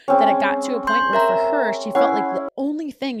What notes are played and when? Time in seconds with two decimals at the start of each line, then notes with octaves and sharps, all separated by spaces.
0.08 G#3 C4 C#4
0.87 C6 G6
1.13 A#4 E5 A#5
1.95 C#4 E4 F#5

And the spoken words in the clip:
that it got to a point where for her she felt like the only thing